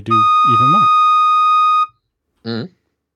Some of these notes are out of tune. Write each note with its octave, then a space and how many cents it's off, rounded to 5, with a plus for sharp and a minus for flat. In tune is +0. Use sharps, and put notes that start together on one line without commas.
D#6 -5